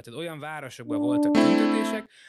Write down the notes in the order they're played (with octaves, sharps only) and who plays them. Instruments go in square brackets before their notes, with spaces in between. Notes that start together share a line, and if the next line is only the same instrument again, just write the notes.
[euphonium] D4
[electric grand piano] A3 C4 E4